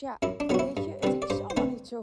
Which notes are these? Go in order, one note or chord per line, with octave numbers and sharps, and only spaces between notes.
F#2 E4
D4
D3 F#3 B3 F#4
E4
G2
D3 G3 C4 B4
D5
G2 C5
C5
D3 A3 C4 B4